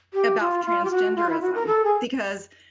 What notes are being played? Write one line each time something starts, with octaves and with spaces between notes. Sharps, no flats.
G4
F4
F4
G4
F#4
F4
E4
F#4
A#4
A4
G#4